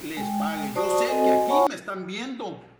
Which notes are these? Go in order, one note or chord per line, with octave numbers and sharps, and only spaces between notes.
G#3 G5
F#4 C5 D5 A5 C#6 D#6
C4 F#4 A4 C5 D#5 G#5
C#5 F#5 G#5 A5 B5 C#6